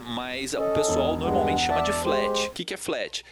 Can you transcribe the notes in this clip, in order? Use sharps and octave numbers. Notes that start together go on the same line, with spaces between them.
C#4 A4 D#5
E1
G2 G#3 F#5
D5 E5 A5
G#3 G4 C5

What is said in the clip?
Mas o pessoal normalmente chama de flat. O que, que é flat?